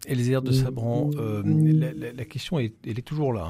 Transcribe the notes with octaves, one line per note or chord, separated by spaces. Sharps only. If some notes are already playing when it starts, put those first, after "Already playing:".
C3
D3
D#3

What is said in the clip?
Elisère de Sabran, la, question est, elle est toujours là.